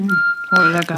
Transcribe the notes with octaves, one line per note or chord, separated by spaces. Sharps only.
F6
F6